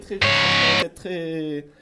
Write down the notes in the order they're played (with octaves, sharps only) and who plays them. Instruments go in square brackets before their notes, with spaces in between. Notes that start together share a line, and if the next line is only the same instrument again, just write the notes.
[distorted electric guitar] G#2 C#5